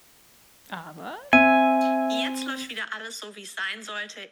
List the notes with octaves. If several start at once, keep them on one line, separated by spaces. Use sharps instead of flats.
C4 E5 G#5 D#7